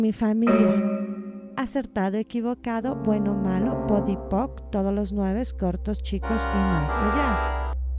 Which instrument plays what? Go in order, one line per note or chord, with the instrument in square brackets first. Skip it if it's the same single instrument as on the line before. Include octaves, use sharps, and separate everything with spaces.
[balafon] G3 G#3 F#4 G4 C#5 D#5
[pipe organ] C#3 A3 A#3
[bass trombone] C3
[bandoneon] G3 C#4 F4 A#4 F#5
B3 D4 E4 G4 G#4 A#4